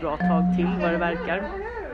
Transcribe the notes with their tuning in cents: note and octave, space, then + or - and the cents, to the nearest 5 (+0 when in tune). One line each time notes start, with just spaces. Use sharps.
F#3 -45